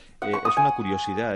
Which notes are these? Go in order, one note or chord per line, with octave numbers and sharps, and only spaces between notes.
F#5
C#6
D#6
G#5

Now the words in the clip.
es una curiosidad.